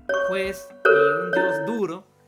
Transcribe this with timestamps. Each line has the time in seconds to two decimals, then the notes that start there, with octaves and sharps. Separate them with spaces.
0.09 C#5 C#6
0.85 A4 A#4 C5 C#5
1.33 E4 C#5